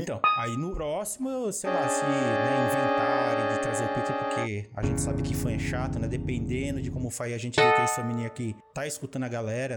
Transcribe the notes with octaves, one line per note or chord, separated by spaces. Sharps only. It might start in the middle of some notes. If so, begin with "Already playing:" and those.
D#6
C#4 D4 G#4 D#5 G5 A5
G1 E2 C#3
A4 D#5 F#5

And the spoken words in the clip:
Então, aí no próximo, sei lá, se né, inventarem de trazer o Peter, porque a gente sabe que fã é chato, né? Dependendo de como faz, a gente vê que a Insomnia aqui tá escutando a galera,